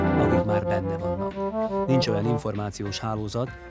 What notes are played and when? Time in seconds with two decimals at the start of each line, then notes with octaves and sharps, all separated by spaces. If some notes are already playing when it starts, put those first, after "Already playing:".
Already playing: F2 E3 G3 D4
0.09 D3
0.27 F3
0.45 F3
0.62 F3
0.80 E3
0.98 F3
1.15 G3
1.32 G3
1.50 A3
1.68 G3
1.85 F3
1.99 D3
2.03 E3
2.21 D3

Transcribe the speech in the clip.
akik már benne vannak. Nincs olyan információs hálózat,